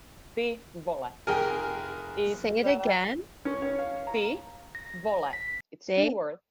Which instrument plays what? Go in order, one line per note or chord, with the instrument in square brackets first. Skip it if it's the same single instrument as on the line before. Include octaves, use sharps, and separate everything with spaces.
[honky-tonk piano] F1 G#4 G#5 [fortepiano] A#4 G5
[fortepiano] C#4
C#5
F5
A#5
[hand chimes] A#6
B6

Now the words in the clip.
ty vole it's, say it uh, again. Ty vole it's ty two words.